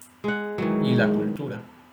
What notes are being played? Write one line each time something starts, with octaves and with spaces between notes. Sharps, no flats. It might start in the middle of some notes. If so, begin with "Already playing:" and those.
G#3 F#5
D#3 E3 F#3 G#3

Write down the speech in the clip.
y la cultura.